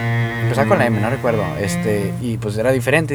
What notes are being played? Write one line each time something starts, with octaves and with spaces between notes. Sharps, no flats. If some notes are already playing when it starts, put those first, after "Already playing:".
Already playing: A#2
A2
A#2
D#3
F3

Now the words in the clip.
Empezaba con la M, no recuerdo. Este, y pues era diferente.